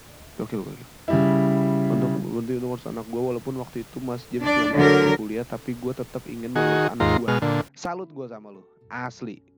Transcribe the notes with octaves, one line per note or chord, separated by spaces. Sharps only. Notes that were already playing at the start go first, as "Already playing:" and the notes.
C#3 G3 E4
D4 D5
D3 F#3 A#4
D#3 F#4 G#4
D#2 G#2 F4 A#5 C6
B2 G#3 F6
A#2 D3